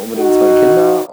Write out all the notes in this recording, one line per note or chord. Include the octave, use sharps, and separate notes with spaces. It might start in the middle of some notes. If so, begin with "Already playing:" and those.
D#4 F#4